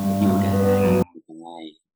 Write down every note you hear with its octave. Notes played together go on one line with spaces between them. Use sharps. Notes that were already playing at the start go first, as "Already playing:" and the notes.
Already playing: G2
G2
B3
F#3